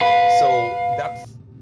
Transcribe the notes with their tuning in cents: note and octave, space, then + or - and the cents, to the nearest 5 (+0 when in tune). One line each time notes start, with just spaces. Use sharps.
B4 +0 F5 +20